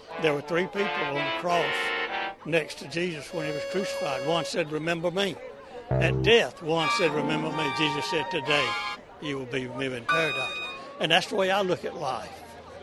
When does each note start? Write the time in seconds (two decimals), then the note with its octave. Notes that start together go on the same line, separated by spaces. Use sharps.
0.10 D3 E3
0.42 D3
0.74 D3 F3
1.14 F2 A2 C3 E4
1.48 D#2 G#2 F#3 C4 A4 A#4
2.07 A#2 D#3 E3 F#3 G3
3.31 C#5
5.91 C2
6.81 A#5 D6 D#6 F6 G#6 A#6
7.12 D3 F3 A#3 C4 A4
7.52 G#4 G5 A#5 D6
8.04 A#5
8.47 G#5 C6 D6 D#6 F6 C#7
10.09 D6 D#6 F#6